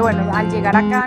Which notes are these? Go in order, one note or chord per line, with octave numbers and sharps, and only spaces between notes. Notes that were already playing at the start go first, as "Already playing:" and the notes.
Already playing: G#3
F3
F3
E2
G#3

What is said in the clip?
bueno, al llegar acá